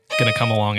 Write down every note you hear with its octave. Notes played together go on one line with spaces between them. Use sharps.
D#5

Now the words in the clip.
going to come along